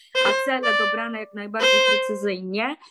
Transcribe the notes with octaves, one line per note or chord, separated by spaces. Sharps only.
C5
D5
C5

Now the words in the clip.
a cele dobrane jak najbardziej precyzyjnie,